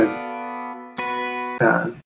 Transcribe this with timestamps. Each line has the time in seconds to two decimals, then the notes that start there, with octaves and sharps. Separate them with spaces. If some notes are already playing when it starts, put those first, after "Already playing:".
Already playing: B3 F#4 A4 D5 F5
0.98 B3 F#4 B4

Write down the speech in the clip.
and uh,